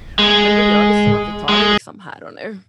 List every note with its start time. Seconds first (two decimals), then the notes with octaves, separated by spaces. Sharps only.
0.19 G#3
1.49 G#3